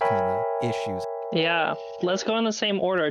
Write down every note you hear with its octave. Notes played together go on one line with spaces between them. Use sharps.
A#4 C#5 E5 G5 G#5 B5